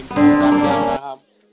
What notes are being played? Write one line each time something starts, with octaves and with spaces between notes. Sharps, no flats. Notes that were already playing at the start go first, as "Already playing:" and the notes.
B3
D3 C4
D4
A#3
C#4